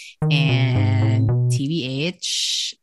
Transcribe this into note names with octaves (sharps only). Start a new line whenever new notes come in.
D#3
B2
G#2
A2
B2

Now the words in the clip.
and TBH.